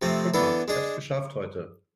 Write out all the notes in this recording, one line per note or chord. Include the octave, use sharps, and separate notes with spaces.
C3 F3 A3 C4
E3 B3 D4 A4
G#3 D4 G#4